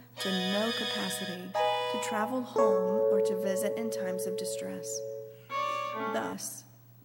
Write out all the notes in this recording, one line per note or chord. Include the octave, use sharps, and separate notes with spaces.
B4 D#5 F#5 D#6 G#6 A6
B4 D#5 G#5 A#5
A4 C#5
C#5 D5
A3 C#4